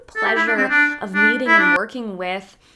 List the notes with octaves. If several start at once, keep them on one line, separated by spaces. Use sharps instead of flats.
A4
G4
E4
D4
C4
D4
D4
E4
D4